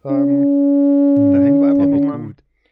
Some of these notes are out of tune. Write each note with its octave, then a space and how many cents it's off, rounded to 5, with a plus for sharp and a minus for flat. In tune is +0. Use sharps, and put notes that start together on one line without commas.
C#4 +30